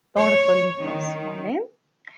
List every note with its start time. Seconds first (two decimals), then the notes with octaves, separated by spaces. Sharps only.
0.17 C#5
0.79 D#3